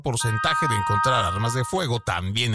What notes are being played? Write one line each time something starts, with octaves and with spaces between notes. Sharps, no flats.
A#5 D#6 G6